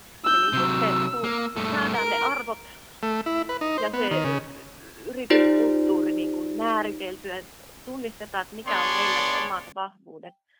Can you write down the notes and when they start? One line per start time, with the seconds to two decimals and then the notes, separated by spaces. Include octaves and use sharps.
0.24 E6 G6
0.53 C3 F#3 E6
1.24 A#3
1.56 G2 A3
1.95 A#4 D7
3.03 A3
3.26 E4
3.49 B4
3.61 D#4
3.78 C5
3.94 B3
4.11 D#3
4.24 C#3
5.30 D#4 F4 G4 C5 D5
8.67 B3 D4 G#4 C#5 D5 C6